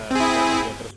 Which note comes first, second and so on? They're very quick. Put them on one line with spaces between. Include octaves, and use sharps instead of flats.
C4 G#4 E4